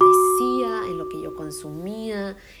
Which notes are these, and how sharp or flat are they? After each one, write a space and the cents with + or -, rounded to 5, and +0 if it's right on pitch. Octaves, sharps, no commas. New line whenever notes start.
F#4 +0 D6 +0